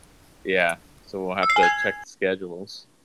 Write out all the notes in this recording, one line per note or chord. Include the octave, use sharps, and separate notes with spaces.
E6
C7
G#5
G#6